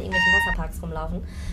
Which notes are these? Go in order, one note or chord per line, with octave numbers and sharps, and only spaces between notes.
A#5